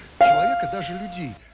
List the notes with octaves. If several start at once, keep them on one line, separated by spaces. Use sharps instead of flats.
F5